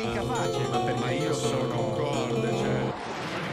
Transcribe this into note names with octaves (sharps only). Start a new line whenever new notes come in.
A#2
C2
F3 A#4
A4
C2 G#4
G4
A#2 F#4
C2
G4
F3
A4
C2
A#2 A4
C2
F3
C2
A#2 D#4
C2
A3
F3
G3
G#3
C2